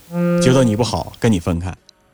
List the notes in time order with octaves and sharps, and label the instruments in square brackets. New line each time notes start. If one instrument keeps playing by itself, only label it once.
[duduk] F3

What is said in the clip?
觉得你不好，跟你分开。